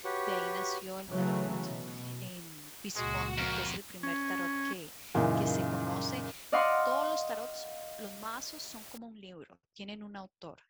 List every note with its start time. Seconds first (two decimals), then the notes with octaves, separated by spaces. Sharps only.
0.05 F#4 G4 B4 C#5 C#6
1.09 C#3 E3 F#3 A3
1.68 B2
2.96 C#2 A#2 G#3 F#4
3.38 F2 A#4
4.03 C#4
5.14 F#2 A#2 C#3 E3 D#4
6.52 D5 D#5 F5 F#5 C6 C#6